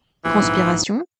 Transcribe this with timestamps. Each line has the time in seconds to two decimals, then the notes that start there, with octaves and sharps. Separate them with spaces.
0.25 A#1 E3
0.42 G#2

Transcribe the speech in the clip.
transpiration,